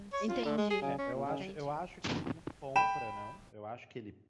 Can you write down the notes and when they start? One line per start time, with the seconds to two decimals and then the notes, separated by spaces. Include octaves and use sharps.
0.13 C#5
0.28 F4
0.45 D3
0.57 G#3
0.70 G#4
0.82 C#3
0.98 C#4
1.15 A#2
1.26 C#3
2.76 G5 B5 E7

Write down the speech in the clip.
Sei. Entendi. É, eu, acho, Entendi. eu acho que ele não compra, não. Eu acho que ele